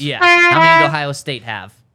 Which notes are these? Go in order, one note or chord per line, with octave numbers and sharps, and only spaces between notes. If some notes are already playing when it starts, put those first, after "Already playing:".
F4
E4